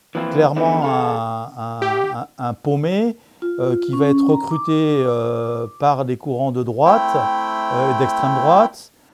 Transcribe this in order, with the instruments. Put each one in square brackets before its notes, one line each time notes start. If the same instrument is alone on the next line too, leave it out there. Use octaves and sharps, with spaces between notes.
[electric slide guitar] E3 F3 A#3 C4 E4 F4
D3 E3 F3 B3 D#4 E4
G#4 A4 F5
[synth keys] G4
[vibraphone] F4
C#4
A#5
D6
[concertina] A3 C4 E4 G5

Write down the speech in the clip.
clairement un, paumé euh, qui va être recruté euh, par des courants de droite, d'extrême droite,